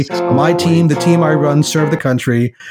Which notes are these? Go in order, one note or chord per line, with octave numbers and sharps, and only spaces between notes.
F3 F#3 A3 C4 F4
B2 F3 F#3 A#3 C#4
D#3 G#3 C4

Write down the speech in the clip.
it's so My team, the team I run, served the country.